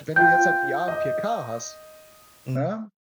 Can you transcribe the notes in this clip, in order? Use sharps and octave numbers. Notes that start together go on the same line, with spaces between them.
F4 G5 G6
D#5